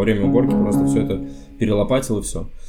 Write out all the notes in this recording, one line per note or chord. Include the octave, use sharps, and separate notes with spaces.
C#3
G#3 B3
C#3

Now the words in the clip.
время уборки просто все это перелопатил и все.